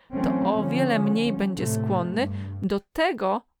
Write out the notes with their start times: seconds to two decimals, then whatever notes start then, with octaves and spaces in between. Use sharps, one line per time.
0.13 E3 F#3 A3 C4 C#4
0.55 D3 F3 C#4
1.57 A2 C3 A3
2.09 G2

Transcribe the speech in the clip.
to o wiele mniej będzie skłonny do tego,